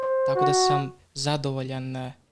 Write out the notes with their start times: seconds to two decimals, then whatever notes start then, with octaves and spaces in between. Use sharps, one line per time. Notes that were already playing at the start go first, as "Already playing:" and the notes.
Already playing: C5
0.35 F#4